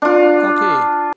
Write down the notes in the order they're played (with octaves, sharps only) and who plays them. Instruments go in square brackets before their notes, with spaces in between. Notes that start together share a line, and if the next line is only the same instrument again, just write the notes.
[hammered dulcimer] D4 F4